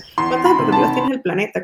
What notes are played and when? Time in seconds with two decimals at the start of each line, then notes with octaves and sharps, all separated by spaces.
0.18 E2 C6
0.45 B5
0.59 C3 D#3
0.72 A5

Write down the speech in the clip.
¿Cuántas expectativas tienes del planeta?